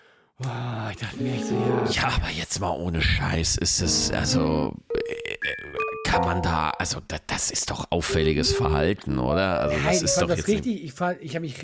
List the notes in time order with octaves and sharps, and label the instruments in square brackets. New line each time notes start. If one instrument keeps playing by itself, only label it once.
[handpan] B3 C#4 G#4
A3
C#3 G#3 E4 F#4 G4 A4
B3 F4 G4 A4 B4
[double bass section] D2 G#2 D#3 A#3
D#2 C4
[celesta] A#4
G#6 A6 D7
A4 D6 D#7
B4 C5 F5 F#5 A5 A#5
[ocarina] G4
B3
G4
D#4
E5
D5
D#5
C#5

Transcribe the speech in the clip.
Boah, ich dachte mir echt so, ja. Ja, aber jetzt mal ohne Scheiß ist es, also, kann man da, also da, das ist doch auffälliges Verhalten, oder? Also Nein, das ich ist fand doch das jetzt richtig, ich, fand- ich habe mich